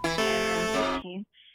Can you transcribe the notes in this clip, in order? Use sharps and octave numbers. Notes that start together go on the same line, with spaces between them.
E3 E4
C3 A3 A4
F2 G#2